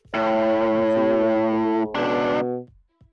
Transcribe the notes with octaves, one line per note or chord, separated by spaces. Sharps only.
A2 C#5
C#2 B2 D4